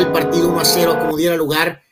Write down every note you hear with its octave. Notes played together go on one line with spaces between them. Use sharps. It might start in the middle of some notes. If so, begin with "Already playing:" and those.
Already playing: F#2 D#3 G#3 B3 G#4 B4
D3 F3 A#3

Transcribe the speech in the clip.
el partido 1 a 0 como diera lugar.